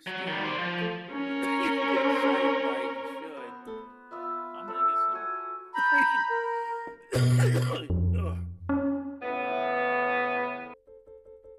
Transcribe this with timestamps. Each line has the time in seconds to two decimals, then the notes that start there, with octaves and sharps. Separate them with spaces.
0.07 F#3
0.27 D#3 G3
0.44 C5 D5
0.58 F3
1.10 C#4 A#4
3.37 B3 C5
4.11 B3 F4 E5
4.68 A4 C5 E5
5.11 F#4 F#5 G#5
5.74 A#5 B5 G6
6.29 A#4
7.16 B2
7.90 F2
8.69 C#4
9.22 A2 C#3 E3 B3